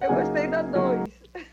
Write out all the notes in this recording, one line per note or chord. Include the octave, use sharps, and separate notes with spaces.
F#5
C#3 F#3 A#3 D#4 G#5
C#3 F#3 A#3 D#4